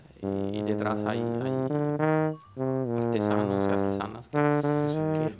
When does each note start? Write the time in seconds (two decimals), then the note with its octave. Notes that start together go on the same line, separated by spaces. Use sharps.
0.23 G2
0.53 G#2
1.11 A#2
1.41 C3
1.70 D3
1.99 D#3
2.57 C3
2.87 A#2
3.16 G#2
3.46 G2
4.34 D3
4.63 D3
4.93 D#3